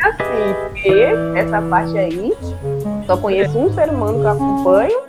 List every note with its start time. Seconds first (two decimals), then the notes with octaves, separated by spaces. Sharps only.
0.20 G4 G#4 B4 D#5 E5
0.89 E3 D5 G6
2.41 F2
2.60 C#3
2.85 G#3
3.09 G2
3.25 G3
3.42 D3
3.66 G#2
3.83 G2
4.13 C#3
4.39 C#4
4.65 C#4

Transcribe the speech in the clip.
assim, porque essa parte aí, só conheço um ser humano que eu acompanho,